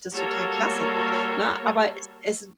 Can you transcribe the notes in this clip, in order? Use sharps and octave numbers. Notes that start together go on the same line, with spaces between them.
G3 A#3 F#4 A4 A#4 C#5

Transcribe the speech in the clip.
das total klasse. Ne? Aber es, es,